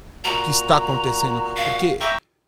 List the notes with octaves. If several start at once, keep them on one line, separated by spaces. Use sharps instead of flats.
A#2 F#4 A#5
F5
E5 G5 A#5 C#6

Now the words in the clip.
o que está acontecendo, porque